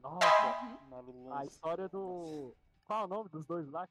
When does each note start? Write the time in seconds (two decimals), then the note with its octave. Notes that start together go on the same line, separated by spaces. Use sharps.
0.21 D#5 E5 G5 G#5 B5 C6